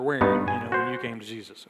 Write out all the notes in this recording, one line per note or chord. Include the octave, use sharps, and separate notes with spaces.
G2 B3 D#4
G#5
F#4 C5